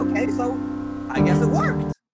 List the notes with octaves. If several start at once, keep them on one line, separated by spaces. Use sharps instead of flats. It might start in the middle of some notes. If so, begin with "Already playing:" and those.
Already playing: G2 C4 F4
D#2 D3 G3